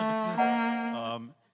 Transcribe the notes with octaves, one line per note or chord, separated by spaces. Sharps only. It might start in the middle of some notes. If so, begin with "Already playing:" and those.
Already playing: A3
A#3 C5 D#5 F#5 A#5